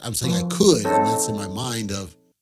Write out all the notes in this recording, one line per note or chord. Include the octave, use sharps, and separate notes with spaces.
F3
C4 D#4 A4 C#5